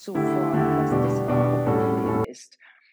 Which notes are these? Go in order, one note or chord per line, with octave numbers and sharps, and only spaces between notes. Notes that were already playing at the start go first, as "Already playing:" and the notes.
D3 A3 E4 G4
D3 A3 E4 G4
B2 G3 D4 G4
B2 G3 D4 G4
A2 G3 C#4 F#4 A4
A2 G3 C#4 F#4 A4